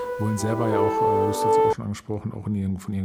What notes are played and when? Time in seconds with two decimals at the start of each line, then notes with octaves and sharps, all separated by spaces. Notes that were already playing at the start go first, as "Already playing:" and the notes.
Already playing: B4
0.37 G3 E4 G4
0.69 A4
1.01 B3 D4 G4
1.33 A4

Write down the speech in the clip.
wollen selber ja auch, äh, Just hat es auch schon angesprochen, auch ihren, von ihren